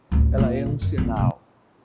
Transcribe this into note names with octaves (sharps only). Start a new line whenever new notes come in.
A1 D2
A#2 A#3
D3
F#2
A#1 F2
A2 C3